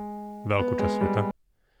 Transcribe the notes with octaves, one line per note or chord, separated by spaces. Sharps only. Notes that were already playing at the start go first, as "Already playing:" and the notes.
Already playing: G#3
B3
G#3
G3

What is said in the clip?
veľkú časť sveta.